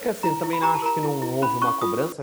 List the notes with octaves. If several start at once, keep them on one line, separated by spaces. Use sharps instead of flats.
E4 A#5
E4
B5
G4 A#5
A5
A#4 A#5
E4
E4
C#4 B5
C#4 C#6
F4 D#6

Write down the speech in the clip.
que assim, também acho que não houve uma cobrança,